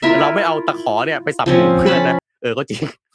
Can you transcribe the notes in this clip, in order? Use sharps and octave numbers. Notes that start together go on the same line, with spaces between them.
E4 F4 A#4 E5
F3 C4 C#4
C#4 A5 B5